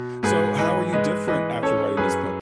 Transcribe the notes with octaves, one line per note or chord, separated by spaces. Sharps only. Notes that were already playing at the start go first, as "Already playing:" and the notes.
Already playing: B2
G#2 G#4 B4
E3 B4 D#5
G#3 B4 D#5
E3 B4 D#5
C#4 A4 C#5
F#2 G#4 B4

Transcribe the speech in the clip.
So, how are you different after writing this book?